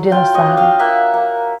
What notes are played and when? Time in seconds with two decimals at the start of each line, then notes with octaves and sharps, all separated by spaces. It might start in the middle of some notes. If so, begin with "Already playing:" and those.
Already playing: F#3
0.11 F4 F5 G5
0.34 C#5 D#5
0.46 D4
0.57 F5 G5
0.79 A#3 E5 F#5
1.14 A#3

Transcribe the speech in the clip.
dir noch sagen,